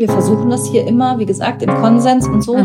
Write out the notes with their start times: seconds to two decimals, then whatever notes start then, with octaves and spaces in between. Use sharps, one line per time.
0.08 A2 C#3 G#3 C4 G#4 B5
1.68 C#3 C4 D5 F5 C6 C#6
2.20 D2 C3 C#6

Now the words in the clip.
Wir versuchen das hier immer, wie gesagt, im Konsens und so, mhm.